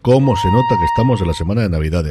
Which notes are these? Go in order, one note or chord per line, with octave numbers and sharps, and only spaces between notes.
A#5